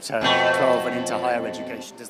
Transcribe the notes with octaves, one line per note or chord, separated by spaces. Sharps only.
F2 B2 A3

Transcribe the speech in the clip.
to 12 and into higher education. Does